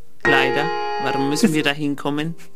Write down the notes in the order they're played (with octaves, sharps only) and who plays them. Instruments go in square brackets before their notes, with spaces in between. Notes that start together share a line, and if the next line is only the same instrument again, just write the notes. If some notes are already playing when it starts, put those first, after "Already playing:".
[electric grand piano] F4 A#4 [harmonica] G#4 [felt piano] A#6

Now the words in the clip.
Leider. Warum müssen wir da hinkommen?